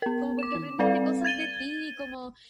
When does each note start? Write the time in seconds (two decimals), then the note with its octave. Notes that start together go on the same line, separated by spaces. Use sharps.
0.02 B3 A#4
0.39 D6 E7
0.79 G3 C4 A4 B4 D5 F5
1.24 G#6 A6 D#7 G7